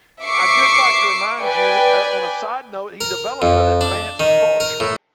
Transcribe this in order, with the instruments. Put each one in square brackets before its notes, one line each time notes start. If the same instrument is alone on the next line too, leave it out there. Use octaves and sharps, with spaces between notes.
[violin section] E5 C#6 D6 C7 C#7
B4 D5 G5 G#5
[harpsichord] A#4
F2
D4
D#3
A#4
A2